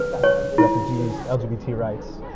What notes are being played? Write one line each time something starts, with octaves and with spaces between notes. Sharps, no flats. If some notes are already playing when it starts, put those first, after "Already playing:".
Already playing: B4
C#5
E4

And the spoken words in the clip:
refugees, LGBT rights.